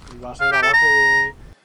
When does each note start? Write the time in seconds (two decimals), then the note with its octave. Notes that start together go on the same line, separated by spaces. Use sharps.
0.41 F5
0.52 G4
0.62 A4
0.73 A#5